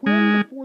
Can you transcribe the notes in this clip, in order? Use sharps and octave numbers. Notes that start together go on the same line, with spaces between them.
G#3